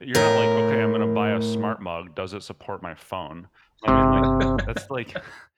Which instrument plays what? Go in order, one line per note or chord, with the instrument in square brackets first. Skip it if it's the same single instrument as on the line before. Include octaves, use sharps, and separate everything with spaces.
[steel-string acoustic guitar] A2 A#4
[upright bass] G1 [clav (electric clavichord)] C3